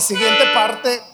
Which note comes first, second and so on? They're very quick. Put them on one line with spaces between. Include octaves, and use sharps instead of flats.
B4 A4 D4